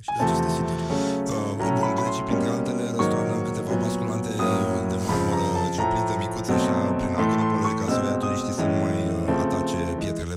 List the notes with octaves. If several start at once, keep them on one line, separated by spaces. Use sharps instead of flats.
G#5
E2 C3 F3 A3 C4 A5
C#3 F#3 A3 C#4
A2 F#3 A3 C#4 A#5
B5
B5
C6
B2 G3 A#3 C#4
G#2 D#3 F#3 A#3 C#6
A#2 F#3 B3
A2 F#3 A#3 C#4 D#6
F2 C#3 F3 B5
A#5
A5
A2 F3 A3 A#5
B2 F#3 A3 C4
A2 E3 A3 C6
C6
C#6
B2 G#3 C4 E6
D#6
A2 E3 G#3 C#4
C#3 F3 A3 C4
E3 G#3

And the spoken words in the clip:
și de aceste situri. Uh, bun, grecii, printre altele, răstoarnă câteva basculante de marmură cioplită, micuță, așa, prin acropole, ca să o ia turiștii să nu mai uh, atace pietrele